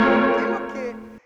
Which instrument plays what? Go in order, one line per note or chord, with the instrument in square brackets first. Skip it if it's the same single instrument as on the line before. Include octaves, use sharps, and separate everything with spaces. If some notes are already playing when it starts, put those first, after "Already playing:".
Already playing: [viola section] A3 C4 F4 A#4 C#5